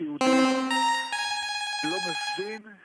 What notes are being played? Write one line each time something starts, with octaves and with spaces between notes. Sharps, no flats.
C4
A#5
G#5